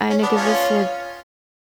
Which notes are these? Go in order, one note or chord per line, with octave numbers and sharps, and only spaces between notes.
C#4
B3 D4
C#4 F4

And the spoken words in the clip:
eine gewisse,